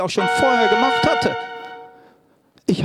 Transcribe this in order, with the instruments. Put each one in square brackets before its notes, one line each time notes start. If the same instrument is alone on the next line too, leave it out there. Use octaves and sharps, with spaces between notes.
[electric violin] A#4 F#5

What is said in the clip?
auch schon vorher gemacht hatte. Ich